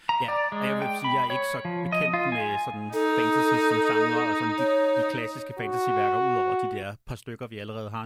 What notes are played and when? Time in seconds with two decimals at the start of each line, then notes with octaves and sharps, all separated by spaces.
0.09 A#5
0.28 D5
0.52 G#3
0.82 G5
1.04 B5
1.30 C#5
1.65 F3
1.92 D#5
2.14 F4
2.32 G#5
2.93 D#4 A4
4.58 C#5
5.60 F#4